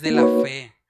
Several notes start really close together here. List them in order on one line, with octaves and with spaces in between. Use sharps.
D#4 A#3 F#4 B4 C#5